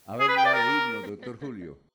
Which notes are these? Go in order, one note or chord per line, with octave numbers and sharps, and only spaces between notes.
G#4
B4
G5
D5
A#4